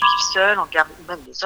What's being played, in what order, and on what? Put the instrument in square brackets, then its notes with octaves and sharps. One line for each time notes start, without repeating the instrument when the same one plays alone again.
[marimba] B5 C6 D6 G#6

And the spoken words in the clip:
vivent seules, en garde, ou même des